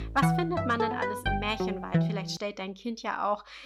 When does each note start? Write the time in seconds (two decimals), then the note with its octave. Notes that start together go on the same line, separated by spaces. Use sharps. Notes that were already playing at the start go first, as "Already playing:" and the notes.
Already playing: A1
0.22 E3 F#5
0.57 G2 E5
0.80 A4
0.91 B3
1.02 B4
1.26 G1 G5
1.60 F#3
1.94 E3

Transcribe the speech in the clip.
Was findet man denn alles im Märchenwald? Vielleicht stellt dein Kind ja auch